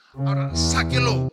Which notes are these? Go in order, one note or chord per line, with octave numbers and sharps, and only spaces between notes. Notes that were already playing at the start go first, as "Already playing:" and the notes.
C#3
E2
C3